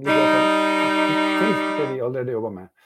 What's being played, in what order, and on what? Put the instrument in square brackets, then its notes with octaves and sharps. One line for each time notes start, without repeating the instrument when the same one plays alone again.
[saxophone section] G3 D#4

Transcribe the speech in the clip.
ligger i hvert fall tett opp til det vi allerede jobber med.